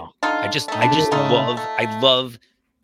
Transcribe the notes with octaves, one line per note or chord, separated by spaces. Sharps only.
D3 D#4 F4
A3 D#4
D4 E4
A3 D#4 F4
A3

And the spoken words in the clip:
wow. I just I'm I just gonna, uh, love I love